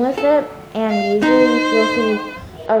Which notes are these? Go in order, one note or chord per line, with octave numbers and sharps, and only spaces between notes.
A4
F5
D#4 C5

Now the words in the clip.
with it and usually you'll see a